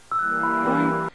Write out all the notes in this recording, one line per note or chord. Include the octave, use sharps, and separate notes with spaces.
E6
E3 G3 A#3 F#6
B5